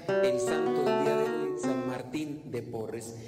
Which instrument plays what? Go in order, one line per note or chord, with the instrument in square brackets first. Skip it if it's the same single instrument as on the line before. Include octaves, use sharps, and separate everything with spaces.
[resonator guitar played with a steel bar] G3 [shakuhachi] F#4
[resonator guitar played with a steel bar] A#3
B3
A3
A3
A#3
C4